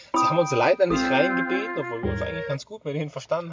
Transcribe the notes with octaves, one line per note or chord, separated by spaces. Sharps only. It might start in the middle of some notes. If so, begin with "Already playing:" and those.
C4 E4 C#5 G5 B5 D#6
G#1 C4 F4 A4
D#2 G#2 G3 A#4 C#5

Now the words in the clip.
Sie haben uns leider nicht reingebeten, obwohl wir uns eigentlich ganz gut mit denen verstanden